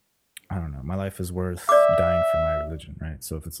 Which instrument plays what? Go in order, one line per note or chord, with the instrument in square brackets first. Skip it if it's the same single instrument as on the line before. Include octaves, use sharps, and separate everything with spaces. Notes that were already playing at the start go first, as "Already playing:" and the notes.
[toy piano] D5 D6 [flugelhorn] E5